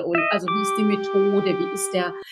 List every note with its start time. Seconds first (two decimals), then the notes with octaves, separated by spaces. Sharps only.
0.15 D#5 E5
0.48 G4 D6